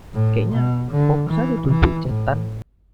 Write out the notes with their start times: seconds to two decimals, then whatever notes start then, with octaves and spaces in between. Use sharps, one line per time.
0.14 A2
0.52 B2
0.91 D3
1.30 E3
1.69 E3
2.08 A2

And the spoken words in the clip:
Kayaknya fokus aja tuh untuk chatan